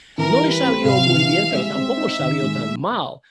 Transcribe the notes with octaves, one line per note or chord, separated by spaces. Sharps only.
E3 A#4
G3
B4
C4
C3 F5
E3
G3
G#3 E5
C4
D#4
D#3
G#3